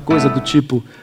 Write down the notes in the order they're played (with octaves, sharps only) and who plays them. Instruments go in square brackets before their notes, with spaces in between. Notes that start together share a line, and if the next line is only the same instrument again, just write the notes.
[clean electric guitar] A3 B3 [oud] E4